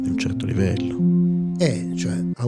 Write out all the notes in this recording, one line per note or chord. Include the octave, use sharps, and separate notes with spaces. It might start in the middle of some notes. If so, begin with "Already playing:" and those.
Already playing: C4
A3
A#2
F4
C4
F3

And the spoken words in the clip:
di un certo livello. Eh, cioè a